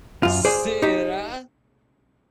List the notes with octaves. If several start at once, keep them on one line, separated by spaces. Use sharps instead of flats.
F#2 F4
G#4 C5 D5
D#4 G4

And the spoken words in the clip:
será